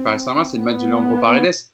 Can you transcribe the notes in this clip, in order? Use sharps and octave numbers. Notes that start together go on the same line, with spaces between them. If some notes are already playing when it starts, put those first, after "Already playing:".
Already playing: C4
B3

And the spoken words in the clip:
Paris Saint-Germain, c'est le match de Leandro Paredes.